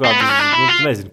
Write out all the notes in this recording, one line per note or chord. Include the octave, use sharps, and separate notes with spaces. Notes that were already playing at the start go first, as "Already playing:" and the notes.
C4
B3
C4
C#4
D4
E4
F4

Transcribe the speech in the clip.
kādus, nu, tu nezini,